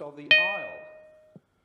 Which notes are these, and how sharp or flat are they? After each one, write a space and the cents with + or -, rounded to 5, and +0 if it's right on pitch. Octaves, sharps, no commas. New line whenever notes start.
D#5 -10